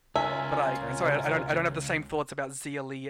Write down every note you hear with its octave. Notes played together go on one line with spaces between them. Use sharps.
C#2 C#4 F4 A#4 E5 G#5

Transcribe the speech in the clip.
But I, sorry, I, I don't, I don't have the same thoughts about Xia Li